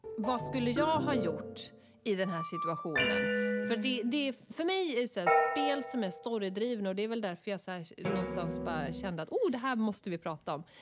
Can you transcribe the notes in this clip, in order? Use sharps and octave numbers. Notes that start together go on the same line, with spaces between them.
A4
D#5 A5
G1
E3 E4 F6
G2 C3
A3 A#3 A4 C5 D5
D6
G#3 B4 A6 D7 F7
A#4 B4 E5 G5 A5 B5
C#2 E3 F#3 A#3 B3